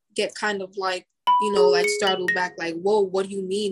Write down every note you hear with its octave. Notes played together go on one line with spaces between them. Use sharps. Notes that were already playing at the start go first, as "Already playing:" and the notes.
B5
G#4
C#7
F#7
A#6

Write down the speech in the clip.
get kind of like you know, like startled back, like, whoa, what do you mean?